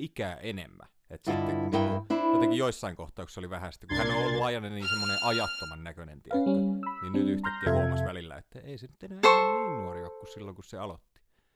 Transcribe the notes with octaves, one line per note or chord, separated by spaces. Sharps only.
G2 D3 E4 F4 D#5 A5
G2 E4 A#4 G5
D4 E4 C5
C2 D4 A#4 C6 G#6 A6
F6
C#4 B4 F5
G3 C#4
B5 E6
G3 C4 D4
A#5 C6 F6 G6 A#6
F2 C3 F4 A4 E5 G#6
A4 C5 C6 C#6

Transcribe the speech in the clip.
ikää enemmän. Että sitten niin kuin, jotenkin joissain kohtauksissa oli vähän sitä, kun hän on ollut ajan niin semmoinen ajattoman näköinen, tiekkö niin nyt yhtäkkiä huomasi välillä, että ei se nyt enää ihan niin nuori ole kuin silloin, kun se aloitti.